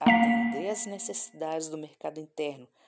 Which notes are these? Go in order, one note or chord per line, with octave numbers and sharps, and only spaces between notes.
A#3 F5 B6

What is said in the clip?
atender às necessidades do mercado interno,